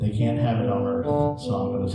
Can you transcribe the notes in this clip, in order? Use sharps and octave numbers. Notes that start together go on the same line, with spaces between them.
D4
B3
D3
B3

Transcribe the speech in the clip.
they can't have it on earth, so I'm going to